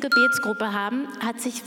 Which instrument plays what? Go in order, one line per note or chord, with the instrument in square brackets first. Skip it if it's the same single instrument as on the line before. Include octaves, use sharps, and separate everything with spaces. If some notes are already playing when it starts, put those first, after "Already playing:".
[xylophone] F6